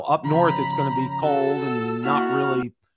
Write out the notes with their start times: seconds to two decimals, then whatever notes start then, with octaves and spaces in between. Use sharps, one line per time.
0.25 C#3 F3 A#5 B5
1.23 F#4 A4 E6
2.03 A#3 E4 F#4 A5 F6